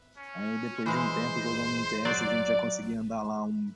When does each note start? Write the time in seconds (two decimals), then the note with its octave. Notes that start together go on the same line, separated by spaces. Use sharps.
0.18 C#4
0.86 E3 G#3 C5 F5
2.05 F#3 D5